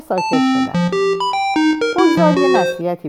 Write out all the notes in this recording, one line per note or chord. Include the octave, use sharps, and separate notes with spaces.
A5
C4
F3
G4
B5
G5
D#4
A#4
E4
F3
F#4
C5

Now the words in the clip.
ساکت شدن. بگذار یه نصیحتی